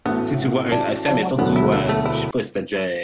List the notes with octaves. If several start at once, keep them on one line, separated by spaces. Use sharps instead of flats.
A1 A2 A3 B3 F#4
D4
D4
E1 D2 D3 F#3 B3
E4
A3
A3
E4